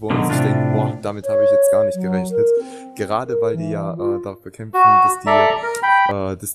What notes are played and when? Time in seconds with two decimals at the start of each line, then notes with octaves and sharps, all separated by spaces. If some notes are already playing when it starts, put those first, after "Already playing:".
0.10 B2 D3 D#3 F#3
0.30 A2 C3 D4 F4
1.23 C#5
1.94 F#3
2.30 A#4
2.59 C4
3.27 A#4
3.53 E3
3.96 F4
4.74 F#4
5.26 A4 D5 E5 A#5
5.63 A#4
5.83 G5 B5